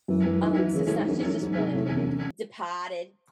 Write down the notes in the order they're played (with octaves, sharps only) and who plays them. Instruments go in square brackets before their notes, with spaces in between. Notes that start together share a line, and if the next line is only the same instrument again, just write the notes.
[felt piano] F#2 [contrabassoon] E3
[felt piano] F#2 [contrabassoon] E3
[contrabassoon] E3 [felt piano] D#4
[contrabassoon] D#3
[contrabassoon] E3 [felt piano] F#4
[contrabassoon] C#3 [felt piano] E3
[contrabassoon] A2
[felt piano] E3
[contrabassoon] G#2
[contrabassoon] F#2 [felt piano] D#4
[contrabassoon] E2
[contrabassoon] F#2 [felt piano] F#4
[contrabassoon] A2
[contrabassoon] G#2 [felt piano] F#3
[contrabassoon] G#2 [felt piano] C3
[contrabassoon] A2 [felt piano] C3
[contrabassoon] G#2
[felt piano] E2
[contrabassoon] F#2
[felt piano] C#4